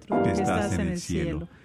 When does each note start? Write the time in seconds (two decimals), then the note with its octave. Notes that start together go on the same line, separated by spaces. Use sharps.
0.12 G2 E3 G3 A#3 F5
0.37 F#5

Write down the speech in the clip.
que estás en el cielo,